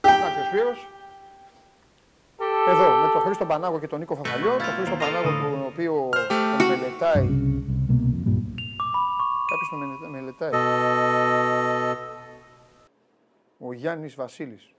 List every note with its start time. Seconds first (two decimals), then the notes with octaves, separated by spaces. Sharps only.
0.04 G4 G5
2.40 G4 A4
4.25 B2 A3 B4
4.42 C#6
4.60 E4 F4 F5 A6
4.87 D#2 A#3 C5
5.00 F4 A4 A#4 D#5 F5
5.24 A2 D3 D#6
6.13 C5 F6
6.30 A3 G4
6.60 F#4
7.15 C2 G2
7.28 C2 C#3
7.68 C2
7.89 C2 B2 A#3
8.13 F2
8.26 B1 G2 A#2 G3
8.58 F7
8.80 D6
8.94 B5
9.20 C#6
9.49 D#7
10.52 B2 A4 D#5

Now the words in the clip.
Να έρθει ο Σπύρος, εδώ με τον Χρήστο Πανάγο και τον Νίκο Φαφαλιό. Το Χρήστο Πανάγο του οποίο τον μελετάει. Κάποιος τον μελετάει. Ο Γιάννης Βασίλης.